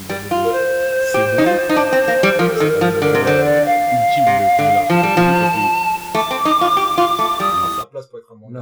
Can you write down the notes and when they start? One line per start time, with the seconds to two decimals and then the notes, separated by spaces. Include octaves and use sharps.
0.10 G3
0.31 F4
0.43 A#4
0.52 C5
1.14 G4
1.38 D#4
1.46 F4
1.69 D#4
1.76 D4
1.93 C4
2.08 A#3
2.23 G3
2.39 F3 A#4
2.53 A4
2.60 D#3
2.67 A#4
2.81 F3
3.02 D3 A#4
3.15 C3
3.23 D3 C5
3.43 D5
3.64 F5
4.27 C3
4.59 D3
4.90 F3 A5
5.03 G3
5.17 F3
6.15 A3 D6
6.31 C4
6.45 D#4
6.61 F4
6.77 G4
6.98 F4
7.19 A3
7.40 G3 D#6